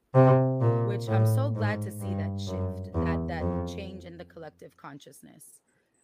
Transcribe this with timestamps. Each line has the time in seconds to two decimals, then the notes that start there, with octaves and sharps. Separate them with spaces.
0.15 C3
0.61 A#2
1.08 A2
1.55 G#2
2.01 G2
2.47 F#2
2.94 E2
3.40 F2